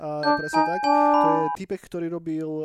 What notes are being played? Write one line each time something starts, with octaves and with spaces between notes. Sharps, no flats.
D4 G6
D#4 G#5
D4 G#5
B5